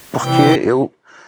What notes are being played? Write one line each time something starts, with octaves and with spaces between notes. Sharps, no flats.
C3 E3 G3 G5